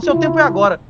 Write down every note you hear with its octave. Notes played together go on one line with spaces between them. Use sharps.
F4
E4
C#3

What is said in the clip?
Seu tempo é agora.